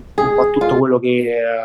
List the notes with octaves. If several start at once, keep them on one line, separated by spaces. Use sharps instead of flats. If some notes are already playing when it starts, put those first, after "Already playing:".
G#4
F4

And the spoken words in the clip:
un po' tutto quello che,